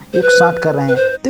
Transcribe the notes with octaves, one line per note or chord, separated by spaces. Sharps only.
C5
B4
B4
C5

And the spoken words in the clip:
एक साथ कर रहे हैं तो